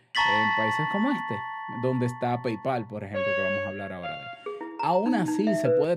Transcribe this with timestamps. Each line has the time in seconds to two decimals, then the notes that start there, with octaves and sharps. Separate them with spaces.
0.15 A5 A#5 C#6 A6 B6 F#7
3.14 C#5
4.03 F5
4.46 G#4
4.61 E4
4.79 A#5
4.94 A#5
5.06 D#4
5.28 D#4
5.47 E5
5.65 B4